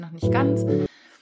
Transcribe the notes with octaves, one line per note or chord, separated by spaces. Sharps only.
A2 F#3 B4
B4
D3 F#3 A4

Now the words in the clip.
noch nicht ganz.